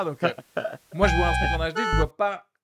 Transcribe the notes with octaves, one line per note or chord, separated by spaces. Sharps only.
B1 G5 G#5
A4 F#6
G#1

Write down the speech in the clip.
Donc, euh, moi, je vois un truc en HD. Je vois pas